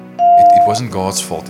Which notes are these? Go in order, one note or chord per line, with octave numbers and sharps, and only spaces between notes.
F5